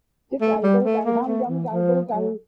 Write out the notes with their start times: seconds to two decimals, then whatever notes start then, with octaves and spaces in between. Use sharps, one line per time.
0.41 A3
0.63 G3
0.84 A3
1.05 A#3
1.27 A3
1.48 E3
1.70 F3
2.12 F#3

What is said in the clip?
chứ càng tu càng tham dâm càng tu càng